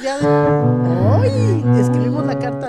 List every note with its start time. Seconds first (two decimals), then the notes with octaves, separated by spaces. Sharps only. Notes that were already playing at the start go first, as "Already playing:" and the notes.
0.21 D3
0.60 B2
0.97 G#2
1.34 A2
1.64 B2
2.16 C#3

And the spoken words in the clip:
día de... ¡Ay! Escribimos la carta